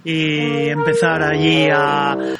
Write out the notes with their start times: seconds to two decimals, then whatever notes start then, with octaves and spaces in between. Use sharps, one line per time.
0.37 A#3
0.77 A#4
1.08 E2
1.52 C#3
1.83 C2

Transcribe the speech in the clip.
y empezar allí a,